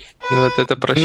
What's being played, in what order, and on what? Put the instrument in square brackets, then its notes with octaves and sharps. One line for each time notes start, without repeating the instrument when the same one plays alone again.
[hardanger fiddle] B4